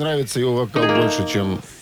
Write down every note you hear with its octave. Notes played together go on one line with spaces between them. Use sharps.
D#4
G#4
A#3
A3
A#3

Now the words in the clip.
нравится его вокал больше, чем